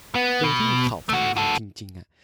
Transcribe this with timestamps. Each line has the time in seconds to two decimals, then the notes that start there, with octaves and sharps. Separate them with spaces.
0.15 B3
0.44 B2
1.09 A3 F#4
1.37 F#4 A4